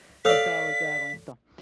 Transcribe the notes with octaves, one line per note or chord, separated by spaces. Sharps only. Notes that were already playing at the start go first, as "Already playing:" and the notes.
A4 C#5 D5 F5 E6 B6